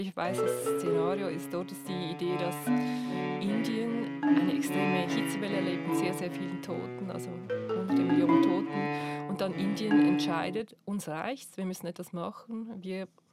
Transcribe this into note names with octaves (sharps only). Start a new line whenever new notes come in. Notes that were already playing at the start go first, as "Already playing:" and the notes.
B2 D5
A4
B4
C#3 A4
G#4
D3
D3
D3 B3
D3 F#3
C#3 E3
C#3
D4
C#3 E3 C#4
D3 F#3
C#3 E3
C#3 E3
D3 E4
C#3
B2
B2
A2 B4
A4
B2 C#4
D4
C#3 E4
D3
C#3 E3
D3 D4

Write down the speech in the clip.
Ich weiß, das Szenario ist. Dort ist die Idee, dass Indien eine extreme Hitzewelle erlebt mit sehr, sehr vielen Toten, also hunderte Millionen Toten. Und dann Indien entscheidet, uns reicht's, wir müssen etwas machen, wir